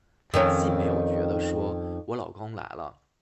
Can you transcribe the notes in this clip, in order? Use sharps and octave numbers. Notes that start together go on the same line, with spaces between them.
F2 D#3 C#4